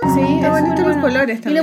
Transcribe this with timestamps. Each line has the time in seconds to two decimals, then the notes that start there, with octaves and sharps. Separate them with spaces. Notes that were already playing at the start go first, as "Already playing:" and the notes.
0.02 F2 C#3 F#3 A#5
0.22 A#5
0.43 A5
0.63 G#5